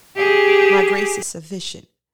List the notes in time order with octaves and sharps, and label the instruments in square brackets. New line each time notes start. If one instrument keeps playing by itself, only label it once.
[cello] G4 G#4